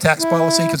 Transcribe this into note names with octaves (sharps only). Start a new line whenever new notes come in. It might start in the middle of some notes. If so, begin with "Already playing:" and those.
E4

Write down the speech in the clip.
tax policy? Because